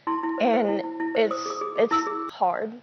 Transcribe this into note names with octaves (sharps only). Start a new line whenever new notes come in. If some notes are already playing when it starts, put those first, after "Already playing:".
E4 C6
E4
C5
C5
E4
E4
E4
C5
C5 D#6
G#4 D#6
G#4
G#4
E4 E6
G#4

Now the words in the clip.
and it's it's hard